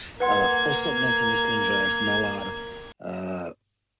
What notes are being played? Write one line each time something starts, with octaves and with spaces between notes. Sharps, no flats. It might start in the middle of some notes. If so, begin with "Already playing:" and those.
A#3 B4 F#5 C6 G#6